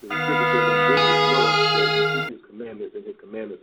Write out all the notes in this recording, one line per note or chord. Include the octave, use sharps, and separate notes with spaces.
D#3 B3 F5
G#4